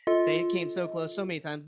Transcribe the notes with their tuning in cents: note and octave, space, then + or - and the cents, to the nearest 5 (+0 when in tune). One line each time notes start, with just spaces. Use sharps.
F4 +0 A4 +0 D#5 +30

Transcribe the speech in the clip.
They came so close so many times.